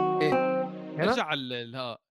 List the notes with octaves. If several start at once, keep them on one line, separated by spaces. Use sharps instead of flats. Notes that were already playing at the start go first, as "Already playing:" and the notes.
Already playing: D#3 F#3 C4 D#4 F#4
C4